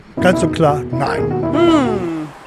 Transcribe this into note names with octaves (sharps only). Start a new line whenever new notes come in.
F#1 E2 B2 E4
E4
D#4
F#4
E4
A#4
E1 D#2 D#3 G#4
F#4
E4
E4
E4
F#4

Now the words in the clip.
ganz so klar, nein. Hm.